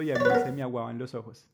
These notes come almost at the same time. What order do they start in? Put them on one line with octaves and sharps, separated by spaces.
D5 C#5 B4 B3 A#4